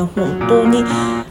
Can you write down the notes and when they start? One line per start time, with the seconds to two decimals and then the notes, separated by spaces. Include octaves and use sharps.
0.17 F#3
0.41 A#2
0.65 A#3
0.90 A#2